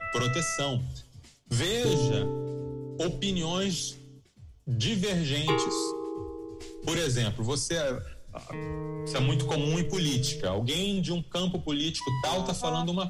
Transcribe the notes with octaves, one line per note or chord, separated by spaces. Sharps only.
E5
C3 D4 A4
E4 G4 G#4 A#4 G#5 C6
D#3 A4
B5
C3
B3